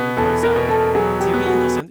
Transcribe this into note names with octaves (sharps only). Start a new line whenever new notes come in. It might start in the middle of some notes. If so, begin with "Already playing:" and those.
Already playing: B2 B3
E2 A4
A#4
B2
A4
F#3 G#4
G4
B3
F#4